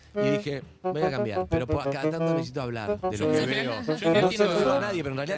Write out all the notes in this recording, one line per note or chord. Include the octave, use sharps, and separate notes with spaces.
G#3
F#3
F#3
G#3
F#3
E3
D#3
C#3
D#3
E3
G#3
F#3
D#3
D#3
E3
G#3
F#3
G#3
G#3
C4
C#4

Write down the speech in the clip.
Y dije. Voy a cambiar, pero po- cada tanto necesito hablar de lo Yo que en veo. general- yo en general No se tiendo lo digo a a- nadie, pero en realidad